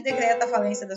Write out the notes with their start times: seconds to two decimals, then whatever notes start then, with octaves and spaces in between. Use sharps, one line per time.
0.10 B3 A4 B4 C5 G5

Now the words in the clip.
decreta a falência da